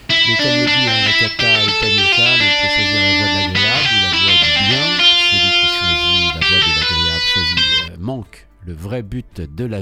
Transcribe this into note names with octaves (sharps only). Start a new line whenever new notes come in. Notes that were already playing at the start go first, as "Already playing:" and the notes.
E4
D4
D4
C4
E4
G4
A4
A4
A4
G4
F4
E4
D4
B3
F4
G4
E4
F4
D4
C4
D4
F4
G4
A4
B4
C5